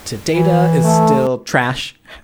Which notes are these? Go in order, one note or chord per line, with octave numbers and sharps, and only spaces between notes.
E3
A3